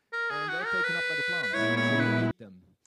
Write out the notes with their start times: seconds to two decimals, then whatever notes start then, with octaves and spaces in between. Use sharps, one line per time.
0.13 A#4
0.30 G#4
0.48 F#4
0.65 A#4
0.84 B4
1.43 B4
1.54 A#2 G#3 B3 E4 C#5
1.77 C#5
2.00 B4